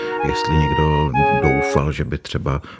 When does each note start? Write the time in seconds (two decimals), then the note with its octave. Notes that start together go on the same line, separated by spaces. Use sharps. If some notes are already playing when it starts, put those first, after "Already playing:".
Already playing: D#4 F#4 A#4
0.11 A#5
0.19 G#5
0.27 A#5
1.14 C#4 G#4 C#5 G#5
1.43 F#5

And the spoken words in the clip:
jestli někdo doufal, že by třeba